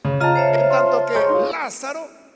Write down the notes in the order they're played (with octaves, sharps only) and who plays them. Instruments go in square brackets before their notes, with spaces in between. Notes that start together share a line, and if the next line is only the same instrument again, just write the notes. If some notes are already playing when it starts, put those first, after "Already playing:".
[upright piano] C#3
[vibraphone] F4 D#5 A#5 [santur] F5 A5
[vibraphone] C5 C#5 E5
[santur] F4
[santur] G#3 [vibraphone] C#5 C#6 [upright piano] A#5 G6
[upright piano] D#4 F4